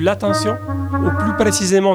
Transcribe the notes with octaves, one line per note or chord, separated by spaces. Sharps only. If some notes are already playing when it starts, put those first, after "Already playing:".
Already playing: G2
A2 D#4
G#2
G2
F#2 C#4
C#4
D4
D#4
D4
G2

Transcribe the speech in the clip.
l'attention, ou plus précisément